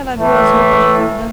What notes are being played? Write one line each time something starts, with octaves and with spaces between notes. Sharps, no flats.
A2 E3 A3